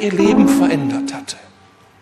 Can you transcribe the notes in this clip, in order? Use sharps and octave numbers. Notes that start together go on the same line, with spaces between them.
E4
A3
C4
C#4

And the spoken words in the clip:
ihr Leben verändert hatte.